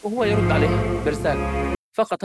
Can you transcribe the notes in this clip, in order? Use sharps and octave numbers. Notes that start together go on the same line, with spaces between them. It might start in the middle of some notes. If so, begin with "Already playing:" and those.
A#1 G#2 F3 A3
C#2 C#3 F3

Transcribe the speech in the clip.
وهو يرد عليها برسالة. فقط